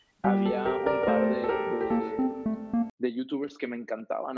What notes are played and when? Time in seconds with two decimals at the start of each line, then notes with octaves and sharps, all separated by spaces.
0.24 G3 G4
0.46 A4
0.65 G4 A#4
0.86 A#4 D5
1.03 A#4
1.07 A3 A4 C5
1.44 A4
1.49 G4 A#4
1.81 G4
1.90 A#3 A4
2.19 C4
2.46 A3
2.73 A#3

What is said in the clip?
había un par de, de, youtubers que me encantaban.